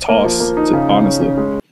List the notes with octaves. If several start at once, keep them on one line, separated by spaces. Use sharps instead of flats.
A#3
F3
A#3
D#4
C#3
C#3
C#4
C#4
G#3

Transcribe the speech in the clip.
toss. To honestly,